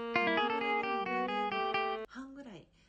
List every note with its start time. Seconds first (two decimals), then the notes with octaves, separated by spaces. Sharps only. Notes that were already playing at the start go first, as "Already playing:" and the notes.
Already playing: A#3
0.16 F4
0.27 E4
0.37 G#4
0.50 A4
0.61 G#4
0.83 G4
1.06 B3 F#4
1.28 G#4
1.51 A3 G4
1.74 G4